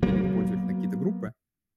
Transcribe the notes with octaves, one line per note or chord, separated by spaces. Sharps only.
F#3 A#3 B3